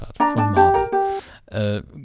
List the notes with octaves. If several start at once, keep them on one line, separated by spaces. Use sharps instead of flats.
D4 A#5
D4 A5
G4 A5
A#4 A#5
G4